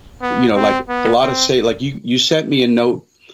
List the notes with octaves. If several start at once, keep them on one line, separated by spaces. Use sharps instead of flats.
B3
C4
B3
C4